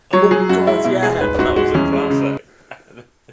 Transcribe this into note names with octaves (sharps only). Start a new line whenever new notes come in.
F#3 C#5
F#3 G#4
F#2 F#4
G#3 E4
B2 E4
G#3 G#4
G#2 B4
G#2 F#4
G#3 F#4
E2 C#4
G#3
C#3